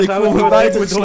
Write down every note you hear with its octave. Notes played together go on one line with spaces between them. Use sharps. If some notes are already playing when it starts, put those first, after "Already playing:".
E5
F#4
A5
C#5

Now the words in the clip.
Ik hou voel het